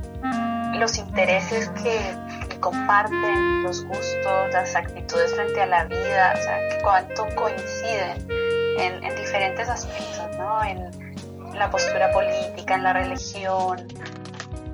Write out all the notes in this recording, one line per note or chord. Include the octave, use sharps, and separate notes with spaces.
C4
A#3
G#3
G#3
F3
G#3
F3
G#3
A#3
C4
F4
C5
A#4
A#4
C5
C5
D#5
C5
D#5
A#4
C5
A#4
C5
D#5
C5
D#5
C4